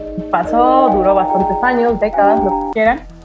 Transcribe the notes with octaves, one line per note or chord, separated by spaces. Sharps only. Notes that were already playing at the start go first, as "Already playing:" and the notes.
Already playing: D#4 G#4 D5 D#5
D#4 A#4 D5 D#5
D#5
D#5
D#5 G5
F5 G#5
G5 A#5
F4 G#4 D5 G5 A#5
D4 G4 C5 F5 G#5
G5 A#5
G#5
A#5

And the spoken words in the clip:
pasó, duró bastantes años, décadas, lo que quieran,